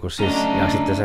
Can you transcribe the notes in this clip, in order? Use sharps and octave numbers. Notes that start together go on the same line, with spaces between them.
C#3 F#3 A3 C#4 D4 D#5 A#5